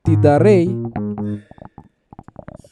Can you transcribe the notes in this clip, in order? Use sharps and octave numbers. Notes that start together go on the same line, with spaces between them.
G#2
A#2
A#2
G#2
G#2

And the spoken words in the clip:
Te darei,